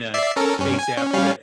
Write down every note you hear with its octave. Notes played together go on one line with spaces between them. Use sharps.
D5 E5 C7
C#4 A4 A#4
G2 C#4
G#5
C#4
G3 C#4 F5